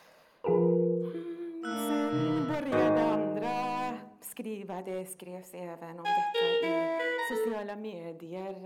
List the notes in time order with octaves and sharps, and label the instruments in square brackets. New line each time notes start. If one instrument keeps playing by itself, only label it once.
[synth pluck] F3 F4 G#4 A#4 B4
[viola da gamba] A3 D4 [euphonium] A#3 [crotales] E6 F#6
[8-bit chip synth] C3 [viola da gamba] D#3 E3
[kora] G#2 D#3 G#3 F#4
[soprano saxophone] G#5
A#4
E4
B4
A#5
A4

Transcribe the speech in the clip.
Mm, sen började andra skriva. Det skrevs även om detta i sociala medier.